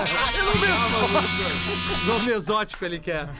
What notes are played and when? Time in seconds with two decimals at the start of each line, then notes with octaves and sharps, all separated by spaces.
0.06 A#3
0.54 F2 F#3 B3 F4